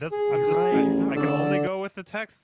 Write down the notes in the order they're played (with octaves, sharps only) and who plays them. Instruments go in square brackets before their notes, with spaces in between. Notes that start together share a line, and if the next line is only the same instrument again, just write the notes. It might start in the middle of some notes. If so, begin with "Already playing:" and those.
[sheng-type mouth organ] G#4
[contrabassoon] A1
[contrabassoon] D3 [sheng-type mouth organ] D5 E6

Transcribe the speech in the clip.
That's I'm You're just right, I, you're not I can only go with the text